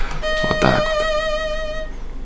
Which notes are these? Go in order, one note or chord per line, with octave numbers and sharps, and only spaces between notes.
D#5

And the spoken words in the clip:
Вот так вот.